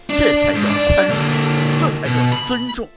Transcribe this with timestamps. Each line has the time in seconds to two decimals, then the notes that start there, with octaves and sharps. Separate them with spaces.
0.10 D4
0.54 G#2
0.69 D4 D5
1.09 D3 A#3
2.06 B2
2.32 B5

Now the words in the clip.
这才叫宽容，这才叫尊重。